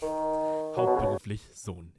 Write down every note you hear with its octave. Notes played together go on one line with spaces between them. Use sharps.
D#3
F#3
B2
C#3